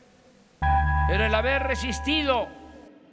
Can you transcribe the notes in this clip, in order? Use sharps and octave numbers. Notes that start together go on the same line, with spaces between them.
D2 G5 B5 G#6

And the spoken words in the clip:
pero el haber resistido